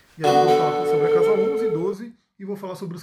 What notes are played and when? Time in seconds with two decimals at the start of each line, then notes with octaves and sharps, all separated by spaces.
0.24 D3 B3 F#4
0.47 A4